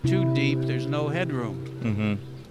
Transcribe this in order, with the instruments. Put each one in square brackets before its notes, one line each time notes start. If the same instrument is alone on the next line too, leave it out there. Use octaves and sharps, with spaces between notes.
[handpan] C3 E4